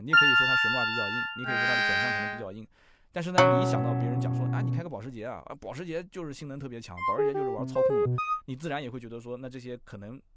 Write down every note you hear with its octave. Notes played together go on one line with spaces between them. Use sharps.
A5 F6 F7
G#3 G5
B2 F#3 C#4 E4
C6
G#4
G4
C3
C5
G#4
B2
D#6